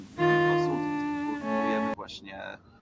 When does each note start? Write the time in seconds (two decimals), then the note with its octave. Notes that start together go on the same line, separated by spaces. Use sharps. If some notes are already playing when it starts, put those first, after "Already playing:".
0.18 D#3 F4
0.62 D4
1.42 A3 C#4